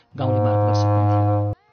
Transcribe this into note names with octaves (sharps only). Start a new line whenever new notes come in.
G#2